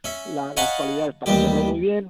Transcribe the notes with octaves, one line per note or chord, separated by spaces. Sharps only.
C#4 E5
C#5 D#5 F5 F#5 A5 B5
A1 D#2 G3 G4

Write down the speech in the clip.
la- las cualidades para hacerlo muy bien.